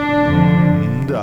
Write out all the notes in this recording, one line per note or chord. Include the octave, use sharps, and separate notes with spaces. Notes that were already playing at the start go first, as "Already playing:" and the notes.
Already playing: D4
F2 D3 F3